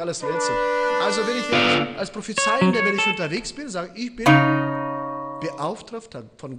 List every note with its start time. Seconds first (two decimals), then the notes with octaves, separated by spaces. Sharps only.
0.23 D4 B4
1.53 D3 B3 F4 F5
2.38 C#5
2.61 F#3
2.73 C#5
2.98 A4
4.26 C#3 D#4